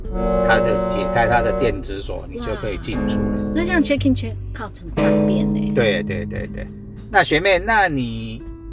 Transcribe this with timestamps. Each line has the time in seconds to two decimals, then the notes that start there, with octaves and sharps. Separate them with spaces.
0.09 A#2 F#3
2.92 G#2 B2 D3
4.97 D3 G#3 D#4 A4 B4 D5